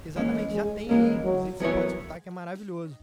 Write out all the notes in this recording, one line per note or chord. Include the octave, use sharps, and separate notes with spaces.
E3 G#3 A#3 C#4
G#3
E3 G#3 A#3 C#4
F#3
E3 F#3 B3 E4 A#4 C#5